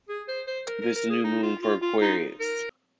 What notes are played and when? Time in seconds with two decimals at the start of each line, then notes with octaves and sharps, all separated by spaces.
0.09 G#4
0.28 C5
0.47 C5
0.67 A#4
0.81 A#4
0.95 A#4
1.10 G#4
1.24 D#4
1.43 F4
1.63 F4
1.82 F4
2.02 D#4
2.40 A#4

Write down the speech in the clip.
this new moon for Aquarius.